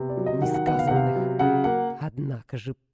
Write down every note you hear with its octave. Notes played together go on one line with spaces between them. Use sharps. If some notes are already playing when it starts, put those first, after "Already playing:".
Already playing: C3 B3
D5
F#3
D#5
D#3 F#5
F#5
B3 F#5
F5
C3 F#5
F5
F#3
C#3 F#5
A#3 F#5